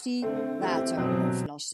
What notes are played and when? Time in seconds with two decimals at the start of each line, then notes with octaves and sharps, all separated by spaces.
0.22 D3 A3 C4
0.60 E3 A3 C4 E4 G4
0.97 B2 F#3 C4